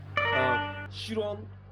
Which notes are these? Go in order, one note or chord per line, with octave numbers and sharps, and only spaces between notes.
D5
A#4
D4